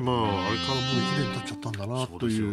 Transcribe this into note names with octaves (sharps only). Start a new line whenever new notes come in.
C4
G2 C3 F#3
D4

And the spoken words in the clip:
まあ、あれからもう1年経っちゃったんだな、という。